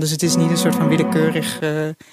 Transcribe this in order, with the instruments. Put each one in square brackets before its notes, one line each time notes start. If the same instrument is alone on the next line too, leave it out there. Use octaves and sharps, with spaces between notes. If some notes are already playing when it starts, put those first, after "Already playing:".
[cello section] A2 F#3 B3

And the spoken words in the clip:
Dus het is niet een soort van willekeurig eh,